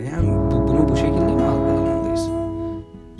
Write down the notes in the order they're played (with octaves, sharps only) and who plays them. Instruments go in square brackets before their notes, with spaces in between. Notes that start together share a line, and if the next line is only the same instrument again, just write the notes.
[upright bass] B1 G2 [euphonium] C#3 [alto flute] E4